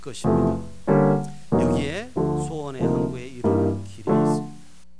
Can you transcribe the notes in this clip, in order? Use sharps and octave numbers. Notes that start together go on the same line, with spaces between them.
E2 C3 F3 A3
D3 G3 A#3 C#4
E2 B2 F#3 A#3 D#4
D2 D3 F3 A3
D2 C3 F3 A#3 D#4
G2 E3 G3 A#3 D#4
D3 F3 A3 D4